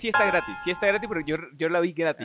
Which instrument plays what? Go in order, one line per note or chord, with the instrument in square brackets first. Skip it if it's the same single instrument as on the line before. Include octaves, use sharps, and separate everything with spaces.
[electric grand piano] G#5 A5 C6 F6 G#6